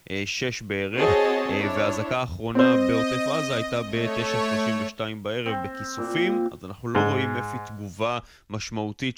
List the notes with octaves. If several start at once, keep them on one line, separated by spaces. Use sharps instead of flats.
C4 F#4 G#4 C#5 D#5 A5
D4 E4 C#5
C4 C5 D#5
A3 C#5
C4
A#2
G#2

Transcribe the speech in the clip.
6 בערך, והאזעקה האחרונה בעוטף עזה הייתה ב-9.32 בערב בכיסופים, אז אנחנו לא רואים אפי תגובה משמעותית